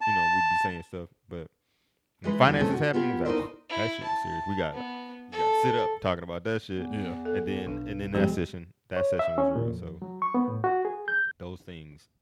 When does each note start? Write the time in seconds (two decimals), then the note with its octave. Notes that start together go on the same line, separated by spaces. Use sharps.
0.01 A5
2.24 E3 G#3 B4
2.45 E2 D#3 E3 F#3 G3
2.60 A3 C4 C#4 G#4 A4
2.73 F#4
2.93 B3 F4 G4 G#4
3.25 D#4 E4 G4 A#4 C5 D5
3.70 E4
4.04 A5
4.73 B3
5.32 A4
6.72 E2
7.25 A4
7.66 B1 G2
8.15 F2 B2 G3 G#3 C4 G4
8.97 C#5
9.19 E5
9.38 C#4
9.56 A#2
9.68 F2
10.02 F#3
10.22 C#6
10.34 B3
10.48 A2
10.64 F#4
10.85 G#4
11.08 G6